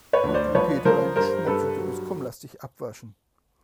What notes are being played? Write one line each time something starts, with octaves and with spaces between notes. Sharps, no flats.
B4 C#5
D2
C5 D5
F3 B4 C#5
F3 A#4 C5
G2 A#4 C5
G2 A4 B4
F#3